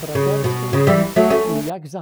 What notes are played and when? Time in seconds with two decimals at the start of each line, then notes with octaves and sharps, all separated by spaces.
0.15 C#3
0.44 B2
0.73 C#3
0.87 E3 G3
1.16 F#3 A3
1.30 A3 C#4